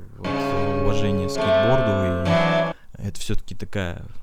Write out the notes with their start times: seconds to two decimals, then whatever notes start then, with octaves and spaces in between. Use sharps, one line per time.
0.24 G2 C#3
1.35 C3 A3
2.25 E3 F#3 D4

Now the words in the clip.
вот уважение скейтборду, и это все-таки такая